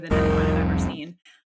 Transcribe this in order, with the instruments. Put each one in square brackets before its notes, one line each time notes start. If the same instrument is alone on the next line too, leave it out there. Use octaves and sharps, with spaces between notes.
[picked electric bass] F1 C2 F2 [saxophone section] D#3